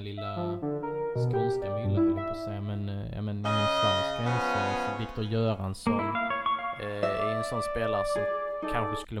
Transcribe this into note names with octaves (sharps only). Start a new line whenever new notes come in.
E5
F3
D3
A#4
B2
G4
D5
G2
E4
E5
C#3 D#5
C#3 F3 B3 C#4
A#3
E4
F5
C#5
C#6
F5
D5 E5
G#4
D#4 G#4 A4 D5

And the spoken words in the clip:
lilla skånska mylla höll jag på att säga. Men, eh, ja, men inom Sveriges gränser. Alltså Viktor Göransson eh, är ju en sån spelare som kanske skulle